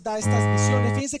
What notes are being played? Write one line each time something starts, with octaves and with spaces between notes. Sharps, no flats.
G#2